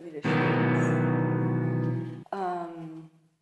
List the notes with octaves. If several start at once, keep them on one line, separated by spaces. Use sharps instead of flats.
B2 D#3 E3 F#3 A#3 B3